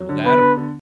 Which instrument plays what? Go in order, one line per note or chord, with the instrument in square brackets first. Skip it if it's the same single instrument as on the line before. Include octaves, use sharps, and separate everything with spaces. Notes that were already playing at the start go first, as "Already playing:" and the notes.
Already playing: [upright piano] F#3
D3
[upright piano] B3 [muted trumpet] B4
[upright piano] D3
D3